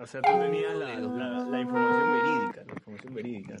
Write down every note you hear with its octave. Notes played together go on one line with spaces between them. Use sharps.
G#4 F5 G5
B3
A#4